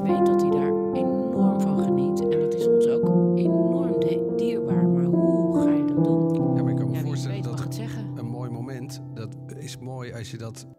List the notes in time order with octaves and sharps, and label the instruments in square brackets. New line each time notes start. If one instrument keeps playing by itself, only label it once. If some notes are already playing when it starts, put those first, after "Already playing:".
Already playing: [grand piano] G3 C4
F4
A4
C4
G3
F4
A#4
A#3
F3
E4
A#4
A#3
F3
E4
D4
E3
C3